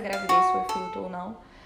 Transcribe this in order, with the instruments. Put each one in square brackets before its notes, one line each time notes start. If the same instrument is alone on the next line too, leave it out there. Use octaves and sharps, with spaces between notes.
[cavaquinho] F5
F#4
A4